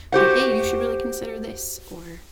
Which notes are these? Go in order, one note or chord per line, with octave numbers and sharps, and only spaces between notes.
F#4 G4 C5 F#5